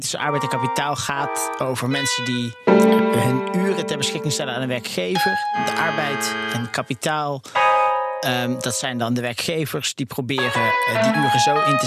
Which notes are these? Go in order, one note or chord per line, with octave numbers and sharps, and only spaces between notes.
C4 A#4 A#5 D6
E4 G#4 A#4 G5 A5 D6
B4
G3 A3
G#5
A2 G#4 G6
C5 C#5 D#5 G#5 A#5 B5
C#5
B4
A3
G#5
D#5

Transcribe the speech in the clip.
tussen arbeid en kapitaal gaat over mensen die hun uren ter beschikking stellen aan een werkgever. De arbeid en kapitaal. Um, dat zijn dan de werkgevers die proberen uh, die uren zo in te